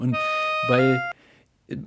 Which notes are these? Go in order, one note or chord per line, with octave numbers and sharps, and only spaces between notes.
D#5
F5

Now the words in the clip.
Und weil